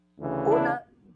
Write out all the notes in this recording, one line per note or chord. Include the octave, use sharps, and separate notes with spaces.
D2 C#3 E3
D4 E4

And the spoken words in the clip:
Una